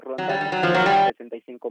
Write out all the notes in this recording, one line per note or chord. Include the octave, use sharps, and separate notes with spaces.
F#3
G3
G3
F#3
F3
F#3
G3